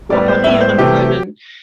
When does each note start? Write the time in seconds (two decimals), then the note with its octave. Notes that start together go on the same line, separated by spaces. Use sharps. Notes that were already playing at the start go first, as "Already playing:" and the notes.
0.10 A2 G3 B3 D5
0.28 C5
0.44 A2 G3 B3 E5
0.61 C5
0.78 C3 E3 A3 C4 G4